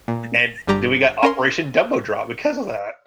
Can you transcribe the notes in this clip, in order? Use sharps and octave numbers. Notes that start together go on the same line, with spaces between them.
A#2
G1 G2 G3 G4 A#5
C#4 A#4 C6